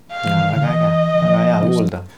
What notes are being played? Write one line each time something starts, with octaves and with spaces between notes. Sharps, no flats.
F5
E3
D#3
D3
E3 D#5
E3
F3